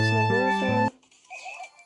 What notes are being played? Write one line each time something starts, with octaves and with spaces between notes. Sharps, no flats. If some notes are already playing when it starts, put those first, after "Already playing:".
Already playing: A2 A5
G3
A2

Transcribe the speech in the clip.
ist eine Rosa.